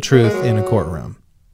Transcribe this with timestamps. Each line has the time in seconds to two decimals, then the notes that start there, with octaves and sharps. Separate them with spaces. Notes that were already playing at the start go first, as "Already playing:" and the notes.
0.11 A#3
0.23 G#3
0.33 F#3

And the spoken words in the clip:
truth in a courtroom.